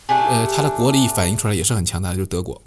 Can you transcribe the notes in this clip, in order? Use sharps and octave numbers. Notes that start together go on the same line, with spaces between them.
A3 D4 G4 G#4